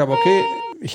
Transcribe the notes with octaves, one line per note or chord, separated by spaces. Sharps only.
A#4